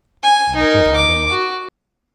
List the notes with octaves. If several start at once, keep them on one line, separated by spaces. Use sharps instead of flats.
G#5
D#4 A#4
D6
F#4